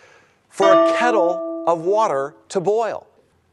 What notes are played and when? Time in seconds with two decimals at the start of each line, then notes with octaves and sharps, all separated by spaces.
0.62 E4 E5 D6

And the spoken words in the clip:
for a kettle of water to boil.